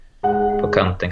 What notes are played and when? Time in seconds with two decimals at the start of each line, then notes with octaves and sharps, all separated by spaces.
0.23 G#3 F#5
0.53 G#3